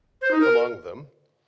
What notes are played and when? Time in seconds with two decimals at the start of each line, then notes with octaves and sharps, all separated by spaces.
0.21 C5
0.31 D#4
0.41 A#4